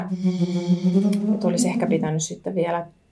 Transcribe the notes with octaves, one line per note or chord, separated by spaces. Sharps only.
F#3
F#3
F3
F3
F#3
F#3
G3
G#3
G#3
A3
A3
B3
A#3
G3